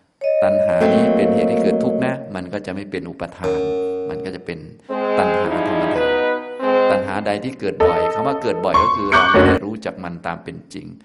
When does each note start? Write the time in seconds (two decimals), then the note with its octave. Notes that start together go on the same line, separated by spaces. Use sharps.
0.21 C#5 D#5
0.81 F#3 A3 A#3 C4
3.44 F#2
4.90 G#3 C4
5.45 F3 G3 G#3 D#4 E4
5.96 B2 D#4 B4
6.60 G#3 C4
7.80 A4 D#5
8.74 C6 C#6
9.12 C#6 D6 F#6 G6 C#7
9.33 F#1 D2 C#4 F#4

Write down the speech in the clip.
ตัณหานี้เป็นเหตุให้เกิดทุกข์นะ มันก็จะไม่เป็นอุปทานมันก็จะเป็นตัณหาธรรมดาตัณหาใดที่เกิดบ่อยคำว่าเกิดบ่อยก็คือ เราไม่ได้รู้จักมันตามเป็นจริง